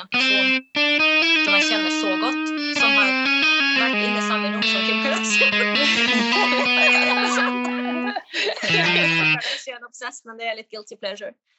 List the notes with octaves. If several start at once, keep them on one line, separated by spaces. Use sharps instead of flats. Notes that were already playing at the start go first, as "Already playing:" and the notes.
B3
C4
D4
D#4
E4
D#4
D4
D#4
D4
D4
C#4
C4
C#4
D#4
C#4
C4
G#3
A3
G#3
G#3
A3
A#3
B3
A#3
B3
B3
E3
F3
E3
D#3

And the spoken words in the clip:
en person som jeg kjenner så godt, som har vært inne i samme rom som Kim Kardashian. Er sånn Kardashian-obsess, men det er litt guilty pleasure.